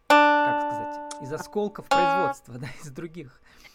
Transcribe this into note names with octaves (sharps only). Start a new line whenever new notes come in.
D4
C#4